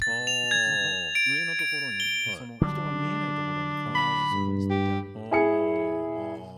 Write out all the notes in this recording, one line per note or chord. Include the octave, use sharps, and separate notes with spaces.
A6
F7
G#6
D7
D7
G7
D3 F#3 G3 D4
B5
G2
G4
E4 G#4 C#7